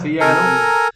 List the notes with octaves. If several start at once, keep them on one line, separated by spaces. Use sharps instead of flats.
A4 A#4 G#5 A#5